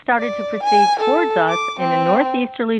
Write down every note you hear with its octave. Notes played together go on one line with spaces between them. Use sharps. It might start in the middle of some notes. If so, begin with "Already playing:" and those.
D5
G#5
A4
D6
C4